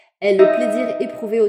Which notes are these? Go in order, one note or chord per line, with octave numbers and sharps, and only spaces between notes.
D#4 D#5 E5